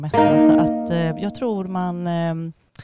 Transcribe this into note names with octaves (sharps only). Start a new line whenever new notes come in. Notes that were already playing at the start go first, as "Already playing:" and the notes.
A#3 D#4